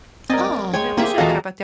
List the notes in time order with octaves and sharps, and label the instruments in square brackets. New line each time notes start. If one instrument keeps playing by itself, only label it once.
[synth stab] C4 D#5 G#5 [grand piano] A#4 D5 A6
[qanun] G#3 C#5 [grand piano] G5 [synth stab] G#6
[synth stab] A#3 C4 [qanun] G4 G#4 E5
[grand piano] E2 F4 F5 [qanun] F#4 A#5 [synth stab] A4 D#5 A5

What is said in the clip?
Aa. Pohja fysioterapeutti